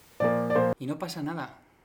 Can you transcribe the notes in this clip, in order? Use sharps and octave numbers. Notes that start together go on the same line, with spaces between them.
A#2 F3 A#3 D5
D5
A#2 F3 A#3 C5